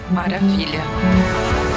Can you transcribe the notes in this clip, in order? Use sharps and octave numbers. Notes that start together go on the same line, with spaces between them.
F#3
G3
G3
F#3